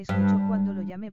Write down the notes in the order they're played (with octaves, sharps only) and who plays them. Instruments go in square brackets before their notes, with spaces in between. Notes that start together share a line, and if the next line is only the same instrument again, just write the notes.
[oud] G2